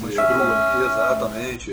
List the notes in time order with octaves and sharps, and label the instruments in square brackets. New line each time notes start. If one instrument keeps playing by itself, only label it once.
[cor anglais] C#4 [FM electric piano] E5